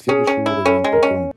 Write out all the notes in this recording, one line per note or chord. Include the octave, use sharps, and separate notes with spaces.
C#4 G#4
C#4
E4
C#4 A4
G#3
A#4
C#4